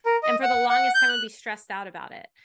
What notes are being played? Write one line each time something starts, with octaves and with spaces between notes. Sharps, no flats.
A#4
D#5
F#5
F#5
G6
F#6